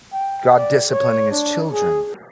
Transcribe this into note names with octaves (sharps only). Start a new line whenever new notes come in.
G5
D5
C#5
D4
G#4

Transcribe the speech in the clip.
God disciplining his children,